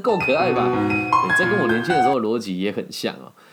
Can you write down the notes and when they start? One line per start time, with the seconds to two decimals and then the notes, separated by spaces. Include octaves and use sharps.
0.08 A5
0.20 D#7
0.39 B2
0.56 B2
0.73 G#2
0.90 D#7
1.13 C6
1.30 G#6
1.43 A#2
1.69 G6
1.90 F#5